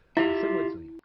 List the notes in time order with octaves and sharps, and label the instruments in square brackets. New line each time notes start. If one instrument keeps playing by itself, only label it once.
[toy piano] E4 [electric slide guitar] F4 G4 E5